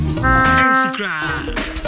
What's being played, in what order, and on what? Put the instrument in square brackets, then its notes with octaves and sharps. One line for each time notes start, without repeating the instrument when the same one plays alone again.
[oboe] C4